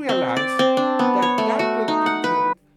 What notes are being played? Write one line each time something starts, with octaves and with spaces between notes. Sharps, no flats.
C4
D5
C4
D4
B3
C#5
A3
F#4
D#4
F#5
B4